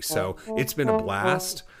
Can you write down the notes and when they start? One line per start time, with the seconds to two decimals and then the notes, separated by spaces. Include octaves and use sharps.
0.10 D#3
0.47 A3
0.85 A3
1.23 F#3